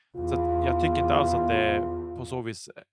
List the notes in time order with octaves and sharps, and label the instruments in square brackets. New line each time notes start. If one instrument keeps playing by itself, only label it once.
[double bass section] E2 [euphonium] F4